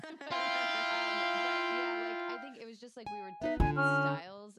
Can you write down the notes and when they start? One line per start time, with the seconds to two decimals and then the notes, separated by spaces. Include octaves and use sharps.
0.31 E4 F4 F5 G5
3.06 G#5
3.42 B3 D#4 B4 E5
3.60 D3 F4 G#5
3.77 C#4 F6